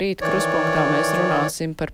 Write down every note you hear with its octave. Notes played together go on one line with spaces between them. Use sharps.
D#3 E3 C#5 D5